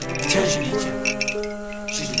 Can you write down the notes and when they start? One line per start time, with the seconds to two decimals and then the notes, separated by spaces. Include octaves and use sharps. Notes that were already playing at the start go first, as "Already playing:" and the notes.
Already playing: C3 E3 G3
0.19 D3 D4
0.64 C3 C4